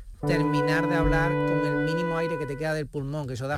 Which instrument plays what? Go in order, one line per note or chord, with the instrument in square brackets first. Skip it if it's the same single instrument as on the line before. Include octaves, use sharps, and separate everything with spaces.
[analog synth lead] D3 [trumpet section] B4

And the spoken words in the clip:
terminar de hablar con el mínimo aire que te queda del pulmón, que eso da